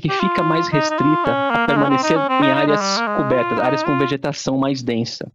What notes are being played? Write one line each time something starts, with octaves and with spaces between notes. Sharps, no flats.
G4
F4
D#4
D#4
F4
C#4
A#3
A#3
G#3
C#4
C4
D#4
C#4
C4
D#4
D#4
G#3
G3
A#3
G#3
F4
D#4
F4